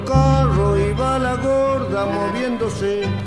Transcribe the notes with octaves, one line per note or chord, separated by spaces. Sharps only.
C#2 D3 C4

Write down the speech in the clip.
carro iba la gorda moviéndose